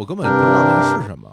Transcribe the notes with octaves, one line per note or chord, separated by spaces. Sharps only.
G2 C3 D4 G4 A#4